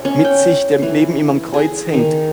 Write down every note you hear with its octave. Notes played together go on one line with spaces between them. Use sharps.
C#4
G5
E3
G#4
D#3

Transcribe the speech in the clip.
mit sich, der neben ihm am Kreuz hängt,